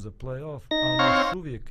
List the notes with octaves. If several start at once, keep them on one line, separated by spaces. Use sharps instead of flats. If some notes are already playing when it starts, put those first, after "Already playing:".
D#4 A#6
C4 C#5 F5